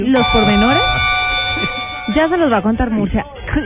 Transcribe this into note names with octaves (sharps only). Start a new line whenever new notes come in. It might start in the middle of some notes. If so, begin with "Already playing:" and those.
F#5 D6